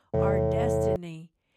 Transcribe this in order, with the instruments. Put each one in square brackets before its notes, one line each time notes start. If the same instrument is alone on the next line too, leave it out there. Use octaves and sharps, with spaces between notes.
[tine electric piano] E2 C3 E3 A3 [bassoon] A2